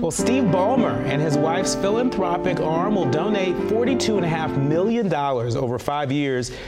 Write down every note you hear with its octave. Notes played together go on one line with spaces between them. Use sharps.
G2 G3 C4
G2 G3 C4
D3 G3 C4
D3 G3 C4
C3 A3 D4 G4
C3 A3 D4 G4
F3 D4 A4
F3 D4 A4
D3 F3 C4
D3 F3 C4
F3 A3 C4 G4
F3 A3 C4 G4
G2 G3 F4
G2 G3 F4
C3 A3 F4
C3 A3 F4
F3 A3 F4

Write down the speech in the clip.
Well, Steve Ballmer and his wife's philanthropic arm will donate $42.5 million over five years